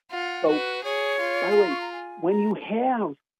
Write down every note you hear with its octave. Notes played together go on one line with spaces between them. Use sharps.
F4 F#5
F#4 B4
G#4 C#5
F4
G#5
A#5
C#6
A#5
G#5
A#5